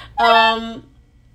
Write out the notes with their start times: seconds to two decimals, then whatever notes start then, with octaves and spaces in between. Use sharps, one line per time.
0.17 G#5
0.23 B5
0.28 E5
0.33 A5